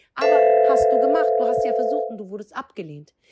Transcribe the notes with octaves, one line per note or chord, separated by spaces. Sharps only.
A4 B4 C5 E5 F5